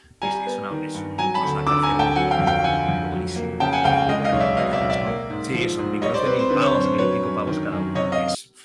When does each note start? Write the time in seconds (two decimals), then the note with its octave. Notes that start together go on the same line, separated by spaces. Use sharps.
0.22 G3 G#5 A#5
0.47 B3
0.71 D#3
0.94 G2
1.18 F#3 G#5 A#5
1.34 A5 B5
1.43 D2
1.67 D3 D6 E6
1.83 G#5 A#5
1.91 D2
1.99 G5 A5
2.15 F#3 F#5 G#5
2.31 F5 G5
2.39 F2
2.47 F5 G5
2.64 D3 F#5 G#5
2.88 F2
3.12 F#3
3.36 A#3
3.60 C#3 G5 A5
3.73 F#5 G#5
3.84 C#2 F5 G5
4.08 G#3 D#5 F5
4.24 D#5 F5
4.33 B1
4.40 D5 E5
4.57 B2 D#5 F5
4.73 D5 E5
4.81 B1
4.90 D5 E5
5.06 A#3
5.30 G#2
5.54 F3
5.79 G#2
6.02 G3 C#5 D#5
6.14 C5 D5
6.26 C4 B4
6.39 C5
6.50 D3 B4
6.61 C#5
6.66 C5
6.75 F#2
6.83 C5
6.98 F#3 B4 C#5
7.23 F#2
7.47 D#3
7.72 F#2
7.95 C3 C#5 D#5
8.12 D#5 F5